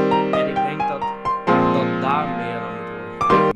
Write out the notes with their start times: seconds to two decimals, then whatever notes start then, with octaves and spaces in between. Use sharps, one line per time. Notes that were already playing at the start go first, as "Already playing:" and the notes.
Already playing: D#3 G3 C4
0.11 A#5
0.33 D#5
0.56 G5
0.80 G#5
1.02 A#5
1.25 C6
1.47 A#2 F3 G#3 C4 C6
3.21 D6
3.30 D#3 G3 A#3 C6